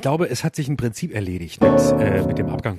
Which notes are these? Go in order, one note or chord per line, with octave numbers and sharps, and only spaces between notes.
D#2 B2 C4 D4 A4 C#5